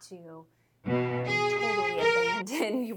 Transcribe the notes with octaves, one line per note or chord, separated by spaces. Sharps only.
B2
G#4
G#4
A#4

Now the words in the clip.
to um, totally abandon